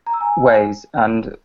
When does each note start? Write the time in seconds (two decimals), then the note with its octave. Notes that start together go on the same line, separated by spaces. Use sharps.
0.07 A#5
0.14 E6
0.21 G#5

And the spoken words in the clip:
ways, and